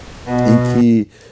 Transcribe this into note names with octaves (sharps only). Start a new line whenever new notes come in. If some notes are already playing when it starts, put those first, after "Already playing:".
B2